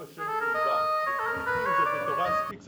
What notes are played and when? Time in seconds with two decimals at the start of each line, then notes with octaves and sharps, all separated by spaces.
0.19 G#4
0.27 A4
0.41 A#4
0.55 D#5
1.06 C#5
1.19 A4
1.27 A#4
1.46 B4
1.66 C#5
1.86 D5
2.06 C#5
2.25 D#5